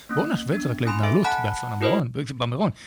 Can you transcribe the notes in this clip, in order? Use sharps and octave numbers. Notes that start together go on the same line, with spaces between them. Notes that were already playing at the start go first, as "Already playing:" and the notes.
A#3 C#4
B3 D4
C#4 D#4 G#5 B5 C6
A4 E5 D7
F#5 G#5 A5 B5 F#6
E4 F#4 A#4 C5 C#5 D#5